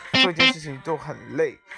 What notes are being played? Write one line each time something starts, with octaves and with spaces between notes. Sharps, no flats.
C4
C4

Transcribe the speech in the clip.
做一件事情就很累，